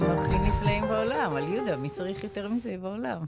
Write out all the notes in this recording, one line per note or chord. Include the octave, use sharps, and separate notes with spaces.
D#2 D#3 G3 A#3 D5
A#5
A#5
A#5
A#5
C5
C5
A#4
A#4
G#4
G4
G#4
G4